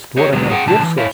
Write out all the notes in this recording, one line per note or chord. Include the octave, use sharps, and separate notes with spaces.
G4 C#5
D#2 D3 F#3 G#3 B3
G#4 F#5 G5
B1 A2 D3 A5
E3
E4 C#5 F5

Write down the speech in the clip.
створанае першае ў